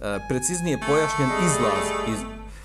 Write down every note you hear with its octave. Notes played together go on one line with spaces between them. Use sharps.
G#5
A3
G3 G#4 D#5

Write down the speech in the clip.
preciznije pojašnjen izlaz iz,